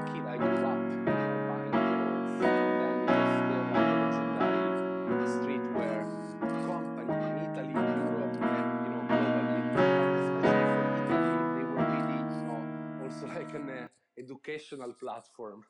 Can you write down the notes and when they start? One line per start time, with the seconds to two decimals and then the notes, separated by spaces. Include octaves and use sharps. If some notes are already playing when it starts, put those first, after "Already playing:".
Already playing: D#3 G#3 B3 D#4
0.39 A#2 F#3 C#4 E4
1.07 C#3 G#3 D#4
1.72 F#3 A#3 C#4 E4
2.40 F#3 B3 D#4
3.07 B2 F#3 C#4 E4
3.74 E3 A#3 C#4 E4
4.40 F#3 C#4 E4
5.07 A#2 F#3 B3
5.74 E3 G#3 D#4
6.41 E3 A#3 C#4
7.09 D#3 G#3 D#4
7.74 B2 F#3 A#3 D#4
8.41 B2 A#3 E4
9.09 B2 A#3 D#4
9.75 C#3 F#3 C#4
10.43 C#3 G#3 B3 D#4
11.09 E3 B3 E4
11.77 D#3 A#3 E4